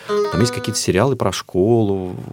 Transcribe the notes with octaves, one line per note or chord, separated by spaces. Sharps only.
G#3
G#4
D#4
D4
B3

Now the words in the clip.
Там есть какие-то сериалы про школу,